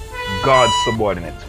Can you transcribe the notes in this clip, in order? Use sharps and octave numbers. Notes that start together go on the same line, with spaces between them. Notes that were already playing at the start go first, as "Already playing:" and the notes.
B4
B5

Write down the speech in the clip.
God's subordinate.